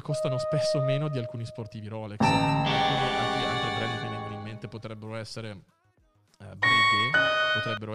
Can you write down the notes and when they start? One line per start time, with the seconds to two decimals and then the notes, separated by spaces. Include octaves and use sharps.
0.10 D#5
2.20 A1 D3 A5 A#5 E6 D7
2.66 G#3 G4 D5 F#5 C#6
6.63 C#6 A#6
7.14 D#5 F#6